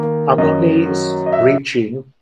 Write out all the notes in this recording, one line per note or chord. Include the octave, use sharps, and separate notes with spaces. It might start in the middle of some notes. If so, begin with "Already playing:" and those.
Already playing: D#3 A#3
F#2 D#5
F#3
D#5
E5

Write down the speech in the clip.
I'm only reaching